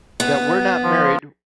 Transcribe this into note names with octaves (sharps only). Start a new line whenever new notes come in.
B3
F3